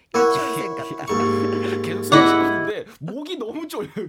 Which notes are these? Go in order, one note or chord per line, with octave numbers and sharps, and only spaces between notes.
E4 A#4 C#5 F#5
D#2 G#2 C#6
E4 G#4 C#5 D#5 F#5 D6